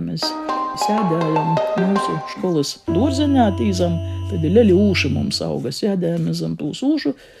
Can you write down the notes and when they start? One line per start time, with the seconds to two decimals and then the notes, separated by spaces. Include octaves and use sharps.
0.23 D#4
0.49 C4
0.81 G#5
0.98 A3
1.21 C5
1.36 A5
1.57 D#5
1.78 G4
1.96 C4
2.88 F#2 E4